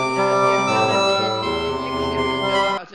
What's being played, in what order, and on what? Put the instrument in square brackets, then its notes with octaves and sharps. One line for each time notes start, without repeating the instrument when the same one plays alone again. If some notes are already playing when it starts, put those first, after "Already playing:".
Already playing: [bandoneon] C3 D6
G3
C3
A2 E6
G3
A2
E2 C6
C3
E2
C3 C6
G3
B5
C6